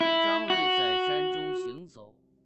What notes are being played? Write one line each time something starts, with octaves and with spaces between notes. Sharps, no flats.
E4
F#4